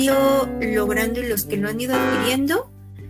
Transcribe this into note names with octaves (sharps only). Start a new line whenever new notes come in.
C#3 B3 F5
D3
G#2 B2 C4 G4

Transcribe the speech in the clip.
ido logrando y los que lo han ido adquiriendo,